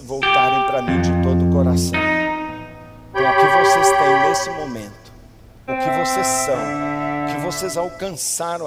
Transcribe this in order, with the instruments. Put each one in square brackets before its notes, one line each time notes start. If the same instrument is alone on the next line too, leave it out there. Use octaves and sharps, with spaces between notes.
[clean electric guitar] G4
F2
D#4
[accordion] G4 C#5 G5 B5 G6
[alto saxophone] C4
[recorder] E5
[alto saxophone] D3